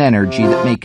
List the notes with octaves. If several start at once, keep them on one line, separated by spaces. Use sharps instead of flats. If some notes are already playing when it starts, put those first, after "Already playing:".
C3
F3 F4